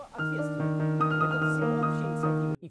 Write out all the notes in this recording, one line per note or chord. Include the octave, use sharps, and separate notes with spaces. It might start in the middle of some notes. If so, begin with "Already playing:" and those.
D#3 F6
D4
D#3
D#3
D#3 D#6
F6
D#3 D#6
F6
D#3 F6
A#3
D#3 D#6
A#3
D#3 D#6